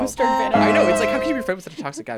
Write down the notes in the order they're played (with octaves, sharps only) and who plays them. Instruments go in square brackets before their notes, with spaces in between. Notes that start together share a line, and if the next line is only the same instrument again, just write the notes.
[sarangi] C4 [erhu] A#5
[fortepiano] G#2 F5 [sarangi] C5 [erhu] E5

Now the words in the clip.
Boaster and Vanity I know. It's like, how can you be friends with such a toxic guy?